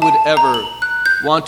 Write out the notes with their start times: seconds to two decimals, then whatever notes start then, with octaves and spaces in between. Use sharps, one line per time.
0.02 A5
0.37 A#5
0.54 F#7
0.82 F#6
1.06 G6